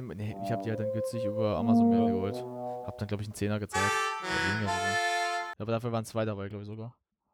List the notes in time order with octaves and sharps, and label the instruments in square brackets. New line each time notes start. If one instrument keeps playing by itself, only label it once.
[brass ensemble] G2
C5
A#3
B2
[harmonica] G4 A4
E3 F#3
F4 A4